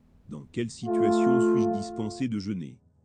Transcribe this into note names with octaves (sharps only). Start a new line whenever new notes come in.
A3 F4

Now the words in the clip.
Dans quelle situation suis-je dispensé de jeûner?